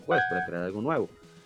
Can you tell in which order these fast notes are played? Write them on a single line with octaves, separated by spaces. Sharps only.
F#5 G6 G#6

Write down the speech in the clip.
Quest, para crear algo nuevo.